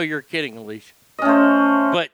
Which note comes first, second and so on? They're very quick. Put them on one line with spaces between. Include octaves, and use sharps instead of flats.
D#5 C#4 A3 C5